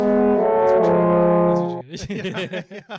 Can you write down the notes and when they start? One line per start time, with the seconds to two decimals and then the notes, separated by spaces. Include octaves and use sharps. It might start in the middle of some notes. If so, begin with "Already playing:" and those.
Already playing: G#3 B3
0.36 F#3 A3
0.80 F3 G#3